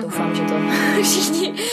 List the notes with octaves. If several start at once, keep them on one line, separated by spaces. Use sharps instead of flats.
E3 G#3 D4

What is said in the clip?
doufám, že to všichni,